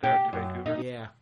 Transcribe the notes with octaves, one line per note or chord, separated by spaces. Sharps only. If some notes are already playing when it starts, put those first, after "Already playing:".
G4
F#2
D#4